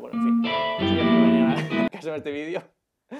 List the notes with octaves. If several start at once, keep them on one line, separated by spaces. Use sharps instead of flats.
A#3
A4 C5 D5 E5 F5 B5
F#2 G3 G#3 B3 E4 G5
F3 A#3 B3 E4 F#4 G4
D#3 A#4
G#3 B3 E4 F#4 G#4